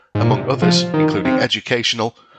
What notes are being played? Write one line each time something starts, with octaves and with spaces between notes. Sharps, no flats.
G#2
A#2
C3
F3
D#3
C3